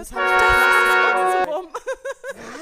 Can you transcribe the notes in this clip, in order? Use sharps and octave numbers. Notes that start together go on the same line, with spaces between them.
B3 F#4 A#4 C#5
F#4 C#5